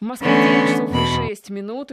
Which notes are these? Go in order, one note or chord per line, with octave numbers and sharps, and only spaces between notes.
D3 E3 A3 B3 C#4
E2 B2 B5